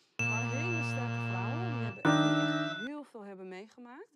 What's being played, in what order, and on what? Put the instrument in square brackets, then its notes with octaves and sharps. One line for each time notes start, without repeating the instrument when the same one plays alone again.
[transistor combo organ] A#2 [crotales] E7
[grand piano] D#3 D4 [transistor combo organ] E5 [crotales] F#6